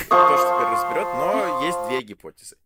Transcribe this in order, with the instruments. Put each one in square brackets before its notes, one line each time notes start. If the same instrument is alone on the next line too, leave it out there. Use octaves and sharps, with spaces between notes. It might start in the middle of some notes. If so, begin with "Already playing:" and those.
[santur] F3 C5 C#6 D#6